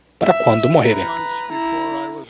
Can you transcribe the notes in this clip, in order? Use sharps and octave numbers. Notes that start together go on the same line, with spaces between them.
E5
B4 A#5
E4 A#5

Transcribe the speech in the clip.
para quando morrerem.